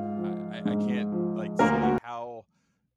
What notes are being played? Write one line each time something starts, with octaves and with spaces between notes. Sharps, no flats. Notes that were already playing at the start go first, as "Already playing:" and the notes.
Already playing: G#2 F4 F5
F3
G#2
F3
D2 A#3 A#4
F#4